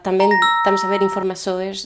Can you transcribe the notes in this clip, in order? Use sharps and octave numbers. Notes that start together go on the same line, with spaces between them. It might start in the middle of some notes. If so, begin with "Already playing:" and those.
A#5
A#6
E6